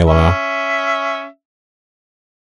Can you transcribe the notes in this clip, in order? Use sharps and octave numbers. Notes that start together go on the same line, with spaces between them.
C#4 E5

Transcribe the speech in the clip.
lamau